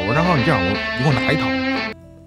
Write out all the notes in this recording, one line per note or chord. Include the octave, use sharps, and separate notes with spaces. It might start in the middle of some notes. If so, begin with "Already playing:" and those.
Already playing: D4
A3
C4
A3
C4
A3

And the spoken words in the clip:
我说张哥，你这样，我你给我拿一套吧，